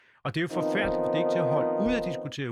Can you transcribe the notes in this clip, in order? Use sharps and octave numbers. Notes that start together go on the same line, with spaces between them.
D#3 F3 B3 C4 D#4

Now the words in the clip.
Og det er jo forfærdeligt, for det er ikke til at holde ud at diskutere